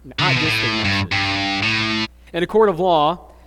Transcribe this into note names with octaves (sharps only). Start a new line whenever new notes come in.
D3
C3
B2
A2
G2
G2
A2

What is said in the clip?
Not just their message. In a court of law,